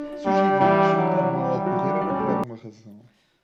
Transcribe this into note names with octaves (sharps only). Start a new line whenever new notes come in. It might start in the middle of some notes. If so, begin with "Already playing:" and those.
Already playing: D4
G3 D4
E3 G3 E4
F#3
G3
F#3 F#4
D4 D5
C#4 C#5
A3 A4
F#3 F#4